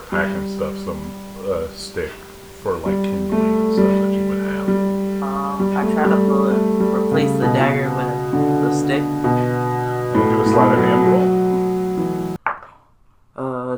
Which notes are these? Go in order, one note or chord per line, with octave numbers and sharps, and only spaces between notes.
G3
G3
A3
G3
G3
G3
A3
G3
G3
A3
G3
C#3
B2
C#3
B2
D3
B2
A2
A2
B2
A2
F#3
F#3
E3